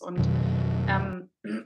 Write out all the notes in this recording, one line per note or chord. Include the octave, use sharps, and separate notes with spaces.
F2 B2 D#3 F#3